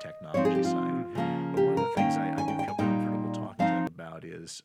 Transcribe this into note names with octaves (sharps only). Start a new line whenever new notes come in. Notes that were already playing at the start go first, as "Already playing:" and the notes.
Already playing: D#5
F3 C4 D#4 C#5
G#4
G4
F4
C#3 F3 A#3 C#4
G4
A#4
D#3 A#3 C#4 G5
G#5
G5
G5
G#5
A#2 G3 A#3 D#4 G5
F3 C4 D#4 F5